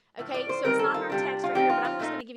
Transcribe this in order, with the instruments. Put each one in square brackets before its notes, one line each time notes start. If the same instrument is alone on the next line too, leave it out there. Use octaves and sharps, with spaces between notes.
[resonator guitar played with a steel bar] A2 F3
D5
C5
D#3 G3 C4 D#4 A#4
A4
F4
C3 G3 D4
F4
F3 C4 D#4 G4
F4
F4
A#2 A3 D#4